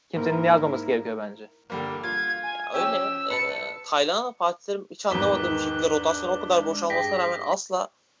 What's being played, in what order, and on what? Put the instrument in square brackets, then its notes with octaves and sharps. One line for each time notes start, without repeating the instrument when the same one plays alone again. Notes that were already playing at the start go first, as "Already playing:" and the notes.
[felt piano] G#2 A#3 [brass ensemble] E4 [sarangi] A#4
[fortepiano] D3 G3 A#3
[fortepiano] F4 [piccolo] G#6
[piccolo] G#5
[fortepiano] F3 C#4 G4 [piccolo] E6
[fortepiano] B4 A5 [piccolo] C#7
[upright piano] E2 G#2 [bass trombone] D#3 [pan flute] B4 [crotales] D6 B6 G7
[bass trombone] D4 [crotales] F#7
[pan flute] G#3
[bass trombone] G2 [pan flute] G#4 [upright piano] G5 [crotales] A#6 B6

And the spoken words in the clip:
Kimsenin yazmaması gerekiyor bence. Ya öyle. E, Taylan'a Fatih Terim hiç anlamadığım bir şekilde rotasyon o kadar boşalmasına rağmen asla